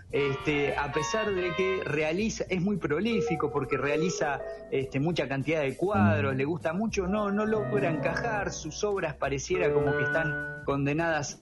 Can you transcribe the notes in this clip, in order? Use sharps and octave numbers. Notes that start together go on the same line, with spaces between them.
F3 G3 A#3 F4 A#4
G#2 C#3 B3 D#4 A4
C#5 A#5
C5 D#5
A#4
F#5
A4
C#6
E6
A#4
G#4
D5
E5
G#2
D5 F#5
C3 G3 A#3 B4 D#5 E5
D3 D4 B4
B4 C#5
D3 A4 E6
F#6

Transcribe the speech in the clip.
Este, a pesar de que realiza, es muy prolífico porque realiza este, mucha cantidad de cuadros, le gusta mucho, no, no logra encajar, sus obras pareciera como que están condenadas